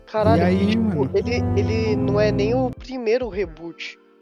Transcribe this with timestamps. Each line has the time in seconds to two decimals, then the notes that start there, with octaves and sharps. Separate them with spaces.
0.18 F#2 A2 F3
1.18 E2 G2 F3 B3
1.90 B1 E3 C4